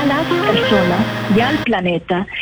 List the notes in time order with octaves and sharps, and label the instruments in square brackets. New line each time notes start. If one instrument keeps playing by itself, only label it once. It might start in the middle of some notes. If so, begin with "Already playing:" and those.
Already playing: [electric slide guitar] C3 D#3 C4
[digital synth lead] F4
G#4
A#4
[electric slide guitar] A#2 G#3 D#4 [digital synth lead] C5
[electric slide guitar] A#2 G#3 D#4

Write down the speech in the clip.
a, las personas y al planeta